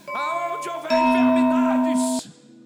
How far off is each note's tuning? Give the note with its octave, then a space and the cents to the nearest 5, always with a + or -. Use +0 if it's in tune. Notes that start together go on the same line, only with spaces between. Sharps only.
D5 -45 C6 +0
B3 +40 E5 -30 A#5 +5